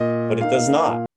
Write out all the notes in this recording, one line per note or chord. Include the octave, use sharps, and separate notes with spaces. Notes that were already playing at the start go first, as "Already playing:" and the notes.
Already playing: A#2 D#5
A#3 D#4 F5
A#2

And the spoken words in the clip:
but it does not.